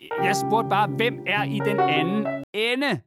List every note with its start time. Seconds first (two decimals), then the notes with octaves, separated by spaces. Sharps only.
0.11 A#4
0.18 C#2 G4
0.41 C#2
0.65 C#3
0.90 C#2
1.13 C#2
1.37 C#3
1.60 C#4 A#4
1.78 F#4
1.84 C#4
1.96 F#4
2.08 C#4
2.25 E5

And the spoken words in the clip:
jeg spurgte bare, hvem er i den anden ende?